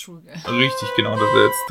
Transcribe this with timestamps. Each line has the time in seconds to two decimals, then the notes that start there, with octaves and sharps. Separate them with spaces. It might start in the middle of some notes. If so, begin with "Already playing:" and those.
0.44 C5
0.82 B4
1.16 C5 B5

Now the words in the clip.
Schulgeld. Richtig, genau, das wäre jetzt